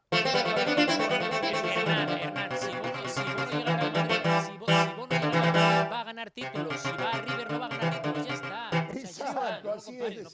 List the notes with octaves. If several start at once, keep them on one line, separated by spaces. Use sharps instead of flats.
F3 A3
C4
G3 B3
F3 A3
G3 B3
B3 D4
D4 F4
C4 E4
A3 C4
G3 B3
F3 A3
A3 C4
C4 E4
A3 C4
F3 A3
F3 A3
E3 G3
D3 F3
D3 F3
D3
C3
B2
B2
B2
B2
C3
B2
C3
C3
C3
D3
C3 E3
D3 F3
E3 G3
F3 A3
E3 G3
E3 G3
C3 E3
D3
C3 E3
C3 E3
E3 G3
C3
D3
C3
C3
B2
C3
C3
D3
C3
C3 E3
C3
D3
D3
C3
C3
C3 E3